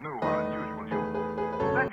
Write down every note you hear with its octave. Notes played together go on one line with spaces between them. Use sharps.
E2 D#3 A3 B4 D#5
E2 D#3 A3 G#4 B4
G#4 B4
G#4 B4
B4
G#1 F#2 C#3 F#3 A4 C#5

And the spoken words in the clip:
new or unusual use. Send